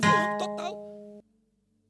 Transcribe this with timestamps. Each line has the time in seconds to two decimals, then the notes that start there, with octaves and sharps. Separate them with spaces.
0.03 G#3